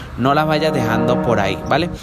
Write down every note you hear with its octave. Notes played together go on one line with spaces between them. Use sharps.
D#3 F#3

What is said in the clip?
No la vayas dejando por ahí, ¿vale?